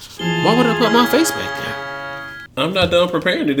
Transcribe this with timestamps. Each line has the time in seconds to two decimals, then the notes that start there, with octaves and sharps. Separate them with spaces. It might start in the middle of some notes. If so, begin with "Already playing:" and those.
0.19 E3 F3 G#4 F5 A5 C6 G7
0.82 C#3 E4 F6 G#6 B6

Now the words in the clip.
why would I put my face back there? I'm not done preparing it.